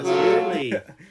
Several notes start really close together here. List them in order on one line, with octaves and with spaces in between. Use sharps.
F#3 F4 A4